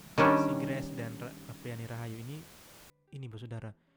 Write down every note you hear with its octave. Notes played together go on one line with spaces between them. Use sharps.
D#3 G3 C#4 D4